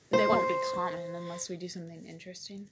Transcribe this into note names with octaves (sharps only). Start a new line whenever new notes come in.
C5